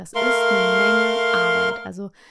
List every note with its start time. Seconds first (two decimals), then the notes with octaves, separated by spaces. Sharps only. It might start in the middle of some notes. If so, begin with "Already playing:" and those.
0.15 A3 A#4 F5 C6